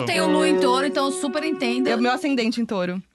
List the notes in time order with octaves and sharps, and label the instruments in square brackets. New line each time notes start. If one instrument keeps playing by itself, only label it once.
[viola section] F#3 G#4 A#5
F#4